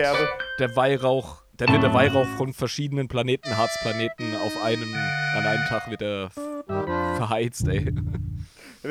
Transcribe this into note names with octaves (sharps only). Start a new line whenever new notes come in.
B4 C5 D5 F#5
G6
A1 F2 A2 F#3 A3 A5
A1 F#4
D5 E5
D#4 D#5
D3 F5 F#5
D4
G2 D#3 G3 G4 E5
F2 D4 F4 C5 B5
D#1 A#1 F#2 D3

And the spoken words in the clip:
Kerbe. der Weihrauch, da wird der Weihrauch von verschiedenen Planeten, Harzplaneten auf einem, an einem Tag wird er verheizt, ey. Dann